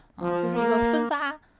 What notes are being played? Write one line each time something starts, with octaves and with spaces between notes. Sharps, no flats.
F3
A#3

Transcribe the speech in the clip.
啊，就是一个分发